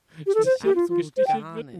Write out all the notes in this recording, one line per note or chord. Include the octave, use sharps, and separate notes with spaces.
G4
A4
C5
G4
F4
F4
C5
G5